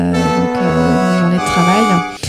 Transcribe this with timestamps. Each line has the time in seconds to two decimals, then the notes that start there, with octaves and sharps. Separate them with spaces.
0.12 A3 B3 A4
0.54 C#5 E5 F#5
1.38 G2 G#4 F#5 D6